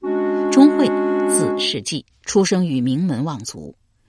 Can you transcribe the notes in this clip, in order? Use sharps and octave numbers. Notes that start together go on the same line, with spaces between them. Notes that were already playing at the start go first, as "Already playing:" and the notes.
G#3 C#4 D4 F#4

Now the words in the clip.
钟会，字士季，出生于名门望族。